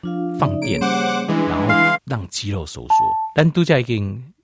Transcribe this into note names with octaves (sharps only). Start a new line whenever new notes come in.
F3 D4 F4 F5
C#3 D#4 D5 E5
A#3 G#4 C#5 D7
G3 C#4 C5 F#5 D6
E3 G#3 D4 E4 B4
F5 C6
A5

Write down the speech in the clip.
放电，然后让肌肉收缩。但度假已经